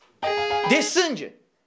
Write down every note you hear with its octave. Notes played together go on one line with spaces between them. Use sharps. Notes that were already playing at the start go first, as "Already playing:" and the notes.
G#4 D#5 G5
F5 G#5
F5 G#5
G5 B5